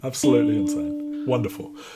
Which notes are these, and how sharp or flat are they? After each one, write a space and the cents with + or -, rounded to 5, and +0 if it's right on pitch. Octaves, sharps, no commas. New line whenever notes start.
D4 +10